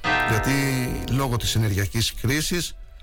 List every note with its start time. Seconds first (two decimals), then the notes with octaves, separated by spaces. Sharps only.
0.04 B2 D#4 F4 G4 A4 E5